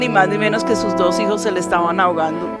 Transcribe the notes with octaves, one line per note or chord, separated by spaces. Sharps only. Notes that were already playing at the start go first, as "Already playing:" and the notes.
Already playing: D#3 A3 E4
F#3 C4 E4
F#3 B3 E4
A2 G3 C4 E4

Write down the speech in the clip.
ni más ni menos que sus dos hijos se le estaban ahogando.